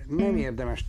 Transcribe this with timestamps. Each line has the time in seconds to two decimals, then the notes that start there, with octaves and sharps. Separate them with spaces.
0.19 A3